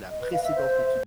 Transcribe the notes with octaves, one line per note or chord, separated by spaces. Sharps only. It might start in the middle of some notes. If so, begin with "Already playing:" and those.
D#5
B4
F5
E5
C5